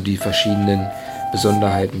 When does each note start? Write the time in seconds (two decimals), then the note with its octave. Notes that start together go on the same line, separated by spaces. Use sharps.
0.21 E5
0.49 G5
0.79 F5
1.08 G5
1.37 G5
1.66 F5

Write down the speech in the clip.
die verschiedenen Besonderheiten